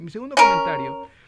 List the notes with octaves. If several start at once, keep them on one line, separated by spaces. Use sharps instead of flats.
C#4 A#4